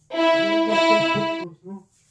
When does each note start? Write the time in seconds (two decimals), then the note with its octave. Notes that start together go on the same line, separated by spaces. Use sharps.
0.16 E4
0.69 E4